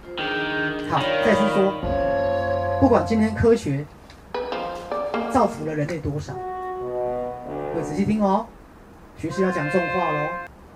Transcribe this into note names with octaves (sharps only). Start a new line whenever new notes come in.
F4 C5
D#3 D4 G#4
D#3 F4 C#5 D5 F5 G5 B5
F#2 F3 A#3 C#5
B4
F3
D5
A#3
F#4
B2
D2
F4 C5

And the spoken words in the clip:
好，再次说，不管今天科学造福了人类多少。各位仔细听哦，学士要讲重话喽。